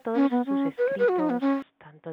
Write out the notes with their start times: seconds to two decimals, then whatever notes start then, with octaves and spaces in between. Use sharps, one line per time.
0.15 C#4
0.31 B3
0.46 C#4
0.78 B4
0.87 C#5
0.99 B4
1.08 F#4
1.19 D#4
1.30 B3
1.41 C#4